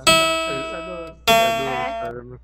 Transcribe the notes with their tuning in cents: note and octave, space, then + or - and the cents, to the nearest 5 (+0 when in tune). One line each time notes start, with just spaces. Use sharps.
E4 -25
A#3 -45